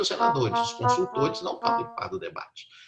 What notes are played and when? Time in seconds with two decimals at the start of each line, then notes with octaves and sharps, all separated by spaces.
0.20 A#3
0.52 A#3
0.83 B3
1.15 A3
1.63 A#3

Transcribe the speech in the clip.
os senadores. Os consultores não fazem parte do debate.